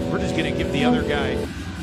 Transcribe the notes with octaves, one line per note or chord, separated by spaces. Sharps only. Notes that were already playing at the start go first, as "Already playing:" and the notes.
Already playing: E2 B2 F#3
E2 B2 A3 B3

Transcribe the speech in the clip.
We're just going to give the other guy.